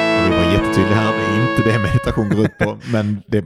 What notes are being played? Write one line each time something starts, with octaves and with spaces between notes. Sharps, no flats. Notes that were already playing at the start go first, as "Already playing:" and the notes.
Already playing: A2 E3 A3 E5
D#5
C#5